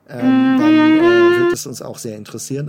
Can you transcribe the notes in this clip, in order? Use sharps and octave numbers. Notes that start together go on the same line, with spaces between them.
C4
D#4
F4